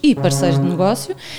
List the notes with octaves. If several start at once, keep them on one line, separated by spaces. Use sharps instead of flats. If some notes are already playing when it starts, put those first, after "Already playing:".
C#3